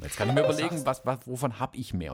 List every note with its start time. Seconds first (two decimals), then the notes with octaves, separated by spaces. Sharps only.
0.22 G4
0.29 F#5
0.36 D#5
0.44 C5